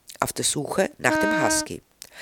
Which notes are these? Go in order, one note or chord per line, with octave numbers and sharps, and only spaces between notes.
D#4